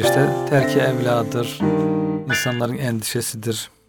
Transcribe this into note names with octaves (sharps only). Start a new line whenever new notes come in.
C3 F4 D5 G5 G#5 A6
D3 C4 E5 A#6
G2 D#3
F#6 G#6 A6 C7 D7 F7